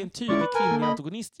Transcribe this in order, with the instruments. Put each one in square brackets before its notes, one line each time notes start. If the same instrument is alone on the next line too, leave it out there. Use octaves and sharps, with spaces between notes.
[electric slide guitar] G#3 C#4 E4 [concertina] D5 C#6
[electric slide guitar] B4
[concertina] A#4 G#5
[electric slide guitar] A#3 A4
[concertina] D#5 B5